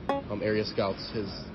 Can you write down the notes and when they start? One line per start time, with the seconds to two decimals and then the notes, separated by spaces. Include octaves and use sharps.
0.09 C#4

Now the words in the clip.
um, area scouts, his